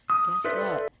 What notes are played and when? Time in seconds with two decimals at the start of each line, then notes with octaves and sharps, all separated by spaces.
0.10 D#6
0.44 A4 B4 C5 D5 E5